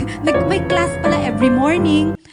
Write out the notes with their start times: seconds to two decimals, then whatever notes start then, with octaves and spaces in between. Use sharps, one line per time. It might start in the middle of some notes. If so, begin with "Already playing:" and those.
Already playing: A1 G#2 F3
0.27 D5
0.34 F1 E2 C#3 F3 C#5
0.70 C#5
1.05 G#1 G2 D3 D5
1.41 C5
1.77 G1 G2 D#3 G3